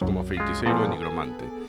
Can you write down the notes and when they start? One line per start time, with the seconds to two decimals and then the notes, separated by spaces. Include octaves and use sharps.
0.01 C2 F#2 F#3
0.37 G#3 F4
0.66 A#2 F3 B3 G#4 A4
1.03 G#5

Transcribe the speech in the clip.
como feiticeiro e nigromante.